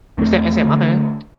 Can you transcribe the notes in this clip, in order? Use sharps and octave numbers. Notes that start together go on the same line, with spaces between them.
E2 A3 C4
D3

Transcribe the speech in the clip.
lu SMA kayaknya